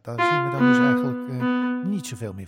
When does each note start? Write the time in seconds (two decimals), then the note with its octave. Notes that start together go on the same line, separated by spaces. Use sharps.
0.19 F4
0.59 B3
1.40 B3